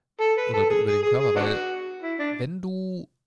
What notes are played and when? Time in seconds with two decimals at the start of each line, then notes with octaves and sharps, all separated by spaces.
0.20 A4
0.37 B4
0.54 A4
0.70 G#4
0.87 G#4
1.03 G#4
1.20 G#4
1.36 B3 D4 F#4
2.02 E4
2.19 D4